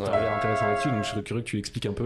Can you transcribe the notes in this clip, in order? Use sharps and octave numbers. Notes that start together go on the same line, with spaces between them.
C#5 E5 F5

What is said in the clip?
que t'as un regard intéressant là-dessus donc je serais curieux que tu l'expliques un peu